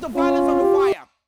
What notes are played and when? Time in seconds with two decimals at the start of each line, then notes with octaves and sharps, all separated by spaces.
0.16 C#4 F4
0.61 G4